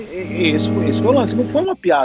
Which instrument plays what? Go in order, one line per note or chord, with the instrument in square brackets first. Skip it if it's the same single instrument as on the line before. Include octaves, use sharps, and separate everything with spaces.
[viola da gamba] G#2 G3 A#3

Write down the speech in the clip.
E, esse, foi, esse foi o lance. Não foi uma piada.